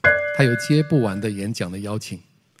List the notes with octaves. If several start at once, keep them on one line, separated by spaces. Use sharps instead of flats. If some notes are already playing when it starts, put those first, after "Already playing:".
D5 F#6 G#6 C7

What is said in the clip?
他有接不完的演讲的邀请，